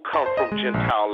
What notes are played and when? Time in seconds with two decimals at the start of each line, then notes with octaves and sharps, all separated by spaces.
0.13 A5
0.26 C5
0.37 D#5
0.52 G#3
0.74 A#1